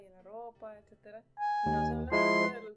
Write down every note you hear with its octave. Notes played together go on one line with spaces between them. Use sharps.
G#5
D#2
F3 G#3 E4 C6